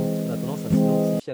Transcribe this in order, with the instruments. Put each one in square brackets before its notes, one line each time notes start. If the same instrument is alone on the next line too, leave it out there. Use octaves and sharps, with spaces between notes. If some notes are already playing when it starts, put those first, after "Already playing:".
Already playing: [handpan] E3 G#3 C4
E3 G#3 C4